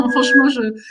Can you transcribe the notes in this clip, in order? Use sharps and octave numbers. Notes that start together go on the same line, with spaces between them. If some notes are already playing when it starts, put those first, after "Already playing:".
Already playing: D4
B4 G#6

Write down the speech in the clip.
Franchement, je,